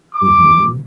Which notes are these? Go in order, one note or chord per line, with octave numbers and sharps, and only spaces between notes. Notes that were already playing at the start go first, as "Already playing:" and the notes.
D6